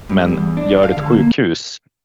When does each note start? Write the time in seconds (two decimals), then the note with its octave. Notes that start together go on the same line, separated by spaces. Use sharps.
0.09 G2
0.34 E2
0.57 D4
0.83 F5
0.97 D3
1.12 A#3